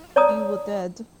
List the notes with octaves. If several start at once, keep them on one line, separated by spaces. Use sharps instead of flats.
C#5 D5 A5 A#5 D#6